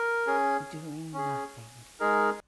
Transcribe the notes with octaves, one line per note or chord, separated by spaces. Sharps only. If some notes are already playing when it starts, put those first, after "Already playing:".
Already playing: A#4
C#4 G#4
C#4 G#4
G#3 D#4 G#4 A#4